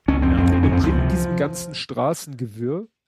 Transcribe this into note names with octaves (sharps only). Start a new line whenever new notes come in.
C#2 C#4
F2 C4
F2 C4
F2 C4
C#4
F2 C4
C#2 F3
C3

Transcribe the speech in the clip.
Ja. Und in diesem ganzen Straßengewirr